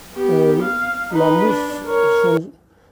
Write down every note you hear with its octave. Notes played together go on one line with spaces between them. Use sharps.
B3 G4
F5
D#4 B4
D4
A#4 C#5